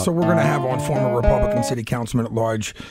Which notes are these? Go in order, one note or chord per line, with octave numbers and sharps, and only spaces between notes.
A2
F4
D3
G#3
G#3
C#4